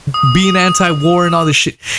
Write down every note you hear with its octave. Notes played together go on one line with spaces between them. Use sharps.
D#6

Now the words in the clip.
being anti war and all this shit.